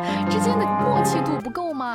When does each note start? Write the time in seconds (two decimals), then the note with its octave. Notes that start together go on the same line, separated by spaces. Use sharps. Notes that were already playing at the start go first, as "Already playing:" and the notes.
Already playing: F3 F5
0.08 G2
0.27 F3
0.44 G#3
0.61 G#3
0.79 C#3
0.96 F3 G#4
1.04 G4
1.12 C4 G#4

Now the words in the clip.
之间的默契度不够吗？